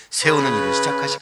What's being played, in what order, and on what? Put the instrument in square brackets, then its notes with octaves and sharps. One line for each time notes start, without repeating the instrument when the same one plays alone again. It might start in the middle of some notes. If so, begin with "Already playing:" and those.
[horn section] C#3 B4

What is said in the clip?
세우는 일을 시작하실